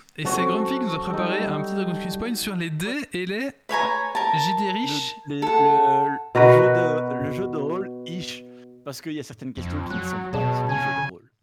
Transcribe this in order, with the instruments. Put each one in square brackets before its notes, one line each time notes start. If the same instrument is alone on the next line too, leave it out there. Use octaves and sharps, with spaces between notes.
[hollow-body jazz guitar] F#3 C4 C#4 [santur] A3 F#4
[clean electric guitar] G3 [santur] D#4 E6
[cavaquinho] B4 C#5 G#5 A#5
A#4 A5
A4 F#5
[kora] B2 F#4 A#4 B4
[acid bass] F2
[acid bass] F#3 [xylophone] F#6
[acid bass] B2 [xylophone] G#4 C#5 A5
[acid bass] C#3 [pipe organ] G#5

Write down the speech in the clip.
et c'est Grumpy qui nous a préparé un petit Dragon Quest Point sur les dés et les Ouais. JD riches. Le, le- le- le jeu de, le jeu de rôle, ish, parce qu'il y a certaines questions qui ne sont pas sur du jeu de rôle.